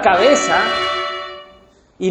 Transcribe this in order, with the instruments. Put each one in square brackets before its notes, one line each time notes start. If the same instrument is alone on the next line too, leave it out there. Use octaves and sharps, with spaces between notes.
[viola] F#4 D5 [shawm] E5